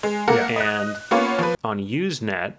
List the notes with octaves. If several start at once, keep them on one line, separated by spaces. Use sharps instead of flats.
G#3
A#3 A4 A#4 F#5
D#5 F#6
A#3 B3 C#4 F4 C#5
F3 B4